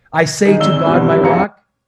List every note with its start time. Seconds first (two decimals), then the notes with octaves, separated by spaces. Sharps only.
0.45 D#3 D#4 G#4
0.60 G#1 E6 G7
0.85 G#1 E2 G2 B2
1.10 F#2 C3 E4
1.23 A#1 F2 G#4 F5 A#5 C#7